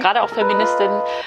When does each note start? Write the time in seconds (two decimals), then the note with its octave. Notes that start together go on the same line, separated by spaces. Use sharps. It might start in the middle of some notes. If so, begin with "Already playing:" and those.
0.23 A#4
0.32 A4
0.41 B4
0.50 D#5
0.59 F4